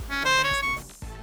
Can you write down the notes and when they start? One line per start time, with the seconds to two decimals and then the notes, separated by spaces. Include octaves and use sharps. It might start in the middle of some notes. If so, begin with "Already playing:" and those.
0.10 C#4
0.25 C5
0.44 C#5
0.63 C#6